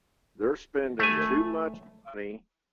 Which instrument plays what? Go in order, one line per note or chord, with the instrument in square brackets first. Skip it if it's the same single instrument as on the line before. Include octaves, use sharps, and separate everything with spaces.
[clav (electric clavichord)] A3 G#5